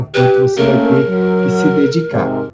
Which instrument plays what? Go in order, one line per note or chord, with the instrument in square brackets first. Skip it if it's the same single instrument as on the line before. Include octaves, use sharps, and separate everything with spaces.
[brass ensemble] G4 [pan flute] B4
[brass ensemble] A3 A#3 C#4 [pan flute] A#4
[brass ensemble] F#3
G#2 C3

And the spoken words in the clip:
o quanto você vai ter que se dedicar.